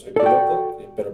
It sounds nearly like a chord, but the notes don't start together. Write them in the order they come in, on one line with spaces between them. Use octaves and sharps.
A4 D5 F#4 G5